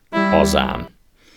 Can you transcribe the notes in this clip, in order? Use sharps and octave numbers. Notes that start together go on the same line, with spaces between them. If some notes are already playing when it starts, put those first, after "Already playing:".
G3 E4